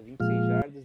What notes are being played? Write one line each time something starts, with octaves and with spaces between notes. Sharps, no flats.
A#2 F3 G#3 F5